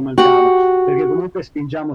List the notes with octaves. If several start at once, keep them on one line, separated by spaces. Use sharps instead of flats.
F#4 G4 F#5